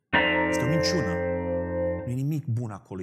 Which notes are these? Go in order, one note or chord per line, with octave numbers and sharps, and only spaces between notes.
F2 C4 D#4 D5 E5 A#5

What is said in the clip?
Este o minciună. Nu e nimic bun acolo.